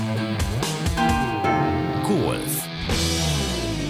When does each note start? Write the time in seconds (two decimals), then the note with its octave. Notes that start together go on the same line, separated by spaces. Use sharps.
0.97 A#3 G4 G#5 C6
1.44 C3 D#4 F4 A4 C5 E5